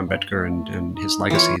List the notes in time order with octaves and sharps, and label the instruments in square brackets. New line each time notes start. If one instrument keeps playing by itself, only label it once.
[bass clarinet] G2
A3
D#4
[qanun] E3 C#5 [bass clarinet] F4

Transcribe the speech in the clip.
Ambedkar and, and his legacy.